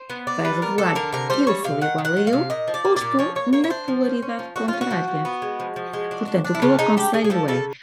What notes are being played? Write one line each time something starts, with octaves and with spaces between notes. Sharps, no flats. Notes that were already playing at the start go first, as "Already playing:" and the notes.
Already playing: C5
B3
D4
G3 B4
B3 A#4
D4 A4
D3 A#4
C3 A#4
G3 C5
G3 C#5
C3 F5
D#3 F#5
D#3
F#5
D#3
F5
C3
A#2 D#5
F3
D5
A#3
A#2 D5
F3 C#5
A#3 C#5
A#3 C#5
C#5
D4 C5
F3
C#4
C#4
F3
F3 F#4
C#4 F4
F#4
F3
F3
B3
G#3
F3
F3
G#3
D4
D4
D4
E4
C#3 F4
C#3 D#4
D4 G4
D4 G#4
G#4
F3 A4
C#3 A4